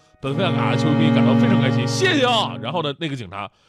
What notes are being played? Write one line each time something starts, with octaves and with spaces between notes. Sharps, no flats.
A#2 C#3 A#3